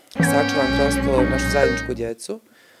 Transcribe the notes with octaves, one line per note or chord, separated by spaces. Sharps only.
G#2 E3 A#3 B3 C#4 G4 G#6
B1 A#2 G#3
D4 D#4
A#4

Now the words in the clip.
sačuvam kroz to našu zajedničku djecu,